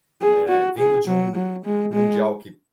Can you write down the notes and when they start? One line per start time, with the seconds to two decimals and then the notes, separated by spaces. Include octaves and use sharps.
0.21 G#4
0.49 F#4
0.78 G#4
1.08 F#3
1.36 F#3
1.65 G#3
1.93 G#3